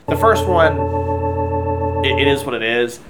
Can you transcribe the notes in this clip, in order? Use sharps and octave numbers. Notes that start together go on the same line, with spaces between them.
F2 B2 D4 A4 C#5 A5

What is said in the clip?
The first one, it, it is what it is.